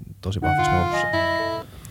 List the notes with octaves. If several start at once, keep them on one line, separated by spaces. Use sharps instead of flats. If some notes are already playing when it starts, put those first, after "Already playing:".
D3 D#4 F#5
F4
G#1 F3 D#5 G#5
F#2 E4
A4 B6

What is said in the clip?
tosi vahvassa nousussa.